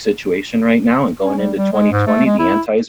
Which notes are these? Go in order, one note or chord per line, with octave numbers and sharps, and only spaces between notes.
C#4
G3
G3
G#3
G#2
A3
G#3
E4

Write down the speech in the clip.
situation right now. And going into 2020, the antis